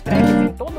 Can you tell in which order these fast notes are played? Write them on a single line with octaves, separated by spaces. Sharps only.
C#3 G3 C#4 A#3 D4